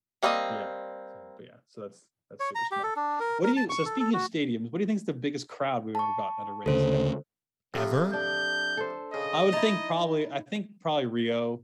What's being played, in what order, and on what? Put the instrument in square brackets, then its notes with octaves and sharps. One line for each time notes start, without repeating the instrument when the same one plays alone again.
[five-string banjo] G3 A#3 C4 F4 D#5
[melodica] C#5
A#5
G4
A4
D4
A#4
A#4
A5
C#6
A4
A4
F#4
[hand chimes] A5 C#6
[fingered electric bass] D2 C#3 [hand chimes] A4 C5
[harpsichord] F2 C3 F3
[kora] D4 [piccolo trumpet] G6
[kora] A4 C5
[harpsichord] C#3 [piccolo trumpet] D#5
[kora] D#4 E4 [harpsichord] A5 A#5 C6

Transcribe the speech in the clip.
Yeah, but yeah. So that's that's super small. What do you? So speaking of stadiums, what do you think is the biggest crowd we've ever gotten at a race ever? ever? I would think probably. I think probably Rio.